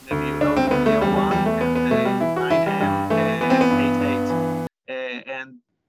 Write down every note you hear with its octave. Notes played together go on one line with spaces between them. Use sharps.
D2
D2 D4
C4
C4
D2 B3
A3
E2 G3
G3
E2 G3
A3
E2 B3
B3
B2 A3
G3
E3 E4
F#4
E3 E4
G3
G2 G3
E3 A3
E3 B3
C4
B3
G2
G2
E3